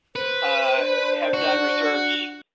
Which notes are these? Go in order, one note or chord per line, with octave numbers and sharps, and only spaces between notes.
B4 C5
D4
F#4